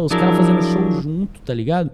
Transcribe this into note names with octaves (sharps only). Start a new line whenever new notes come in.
F3 F#3 D4 E4 G#4 A#4